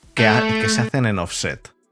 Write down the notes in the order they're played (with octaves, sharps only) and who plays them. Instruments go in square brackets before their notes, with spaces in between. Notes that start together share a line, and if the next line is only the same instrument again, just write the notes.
[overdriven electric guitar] A3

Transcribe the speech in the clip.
que, que se hacen en offset.